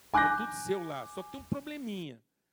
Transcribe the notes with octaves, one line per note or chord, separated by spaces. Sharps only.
G#5 D6 F#6 G6 A#6